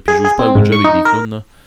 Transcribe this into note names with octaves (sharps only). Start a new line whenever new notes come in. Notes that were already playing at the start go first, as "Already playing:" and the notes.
G#4
G#4
C4
G#2
C#6
D#4
A#4